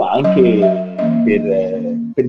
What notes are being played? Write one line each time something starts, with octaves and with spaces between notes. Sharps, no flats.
F#3 C#4 D#5
E5
E3 A#3 C#4 D#5
D#3 A#3 C#4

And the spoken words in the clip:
anche per, per